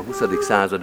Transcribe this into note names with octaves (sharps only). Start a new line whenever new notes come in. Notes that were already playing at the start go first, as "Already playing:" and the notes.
G4
G#4
G4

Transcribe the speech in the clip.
20. század